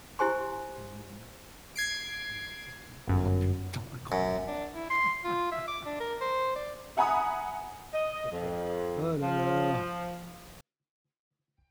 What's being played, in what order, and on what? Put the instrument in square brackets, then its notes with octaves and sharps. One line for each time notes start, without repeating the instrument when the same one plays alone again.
[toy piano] E4 G4 C5 G#5 C6
[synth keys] G#6 C7 D7
G1 F#2
[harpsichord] F#2
[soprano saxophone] D4
E4
C6
F4
E5
D6
D4
A#4
C5
D5
[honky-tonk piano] E5 F#5 G#5 A#5 B5 D#6
[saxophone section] D#5
F2
F3